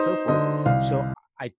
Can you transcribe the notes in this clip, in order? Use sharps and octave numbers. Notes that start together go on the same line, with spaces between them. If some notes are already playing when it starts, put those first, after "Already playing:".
Already playing: D#4 C5
D3 D#5
C2 F5